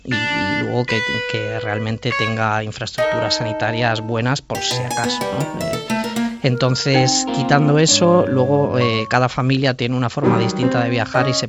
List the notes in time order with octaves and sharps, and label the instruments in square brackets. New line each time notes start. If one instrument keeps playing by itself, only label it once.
[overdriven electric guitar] D4
B4
C#5
[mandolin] D#4 A4 A#4
[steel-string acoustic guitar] G4
B2
G#5
B3
G3
D#3
E5
A4
A3
A#4
A#3
[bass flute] A#4
[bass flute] C4 [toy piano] D#4 G5
[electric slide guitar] A#3 F4 A#4
[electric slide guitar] G#2 D4 [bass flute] C#5
[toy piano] C#6
[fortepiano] D#3 F#3 G3
C4
C#4 D#5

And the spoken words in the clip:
y, luego que, que, realmente tenga infraestructuras sanitarias buenas por si acaso, ¿no? Entonces, quitando eso, luego eh, cada familia tiene una forma distinta de viajar y se